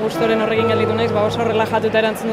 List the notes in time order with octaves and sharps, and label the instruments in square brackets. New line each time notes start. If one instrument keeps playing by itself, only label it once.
[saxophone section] E3 E4
[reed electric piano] G#2 A#4 E6
[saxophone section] B3 F4 A4
E3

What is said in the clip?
gustoren horrekin gelditu naiz, ba oso relajatuta erantzun